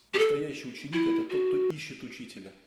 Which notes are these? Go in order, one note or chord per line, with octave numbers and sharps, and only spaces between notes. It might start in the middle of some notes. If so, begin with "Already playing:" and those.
G4
A4
E4
F#4